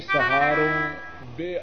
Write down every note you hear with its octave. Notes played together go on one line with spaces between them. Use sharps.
G4
F#4
G4
C4
E4